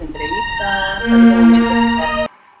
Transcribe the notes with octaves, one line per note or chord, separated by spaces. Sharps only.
A#5
G6
A#3
A#5
D#5